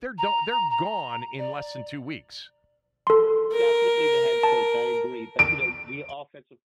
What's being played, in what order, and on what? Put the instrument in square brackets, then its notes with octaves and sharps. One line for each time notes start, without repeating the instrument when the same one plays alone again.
[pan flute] A#5
A#5
D5
[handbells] A4 C6
[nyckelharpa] A#4
[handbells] A5
[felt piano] D7